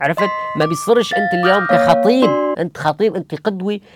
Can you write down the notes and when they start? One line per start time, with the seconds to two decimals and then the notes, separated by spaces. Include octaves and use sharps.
0.17 D#5 C6 B6
0.62 D6
1.11 F5 A6
1.43 D6 D#6 F6 G6 A#6
1.69 A#3 C#5 F5
2.22 D4 F#4 D5 C6